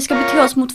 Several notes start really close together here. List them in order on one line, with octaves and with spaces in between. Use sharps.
F4 A#4 C#5